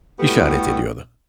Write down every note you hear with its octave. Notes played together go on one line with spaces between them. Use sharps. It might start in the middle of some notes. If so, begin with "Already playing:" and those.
A2 G3 A3 B3 F#4 G4